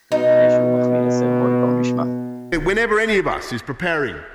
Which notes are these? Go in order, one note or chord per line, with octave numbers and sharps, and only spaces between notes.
B2 D#4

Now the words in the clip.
לפני שהוא מחמיא לסר הויל. בואו נשמע. Whenever any of us is preparing